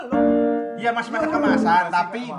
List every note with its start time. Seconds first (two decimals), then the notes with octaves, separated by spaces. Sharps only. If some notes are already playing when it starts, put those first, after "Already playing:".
0.12 A#3 D4
1.20 D#4
1.33 D4
1.46 A3 C4